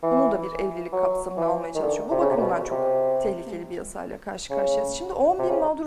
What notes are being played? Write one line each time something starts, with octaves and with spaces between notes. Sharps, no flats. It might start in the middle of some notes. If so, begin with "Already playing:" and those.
E3
F#3
E3
D#3
D3
C3
C#3
C3
A#2
B2
C3
C#3
C3
C#3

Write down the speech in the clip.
bunu da bir evlilik kapsamına almaya çalışıyor. Bu bakımdan çok tehlikeli bir yasayla karşı karşıyayız. Şimdi 10 bin mağdur